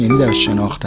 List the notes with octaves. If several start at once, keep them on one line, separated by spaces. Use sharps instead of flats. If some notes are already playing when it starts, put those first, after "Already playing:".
Already playing: C2 G3
C2 G4
E4
C2 D4